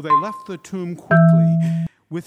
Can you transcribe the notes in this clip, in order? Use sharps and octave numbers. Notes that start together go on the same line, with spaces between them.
C6
E3 E6 G6